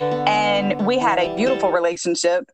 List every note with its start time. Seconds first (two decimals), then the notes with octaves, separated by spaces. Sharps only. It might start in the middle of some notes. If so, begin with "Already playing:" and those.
Already playing: D3 A4 B4
0.11 B3
0.34 B3
0.56 B3
0.79 B3
1.01 E3
1.24 G3
1.46 G3 A4